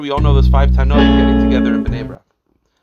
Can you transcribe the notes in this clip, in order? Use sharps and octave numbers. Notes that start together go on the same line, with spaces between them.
B1
A3 C#4 G#4
C3